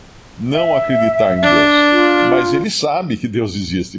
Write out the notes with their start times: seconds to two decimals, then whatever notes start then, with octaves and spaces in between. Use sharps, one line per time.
0.55 E5
1.42 D4
1.92 F4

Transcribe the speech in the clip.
não acreditar em Deus. Mas ele sabe que Deus existe.